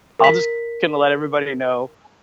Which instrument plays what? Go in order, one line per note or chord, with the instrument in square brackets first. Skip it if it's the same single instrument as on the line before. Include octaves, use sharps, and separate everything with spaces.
[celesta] A#4 B6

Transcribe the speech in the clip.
I'll just going to let everybody know